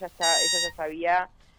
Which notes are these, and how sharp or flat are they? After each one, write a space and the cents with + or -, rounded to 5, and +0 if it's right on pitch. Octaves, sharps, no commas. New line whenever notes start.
A#5 +10